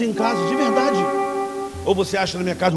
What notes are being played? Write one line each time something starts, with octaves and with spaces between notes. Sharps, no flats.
C#4 G4